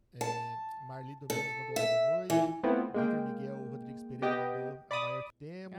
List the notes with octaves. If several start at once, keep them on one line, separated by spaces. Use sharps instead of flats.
A5
A4
E5
E3
A3 B3 C4 E4 F4
G#3 A#3 G5
B3 G4 D#5 G5
D5 B5 D6 D#6